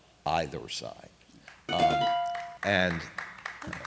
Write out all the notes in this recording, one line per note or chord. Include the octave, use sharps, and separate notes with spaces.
F#5
F5
F5
B5